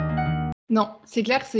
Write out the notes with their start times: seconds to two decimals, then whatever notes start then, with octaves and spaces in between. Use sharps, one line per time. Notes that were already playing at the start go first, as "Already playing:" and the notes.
Already playing: D#2 D#3 D4 D#5
0.09 A#3
0.17 F#5
0.26 D#3